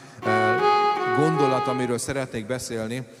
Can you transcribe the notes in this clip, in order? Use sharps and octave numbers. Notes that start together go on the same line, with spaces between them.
F#4
G#4
F#4
G#4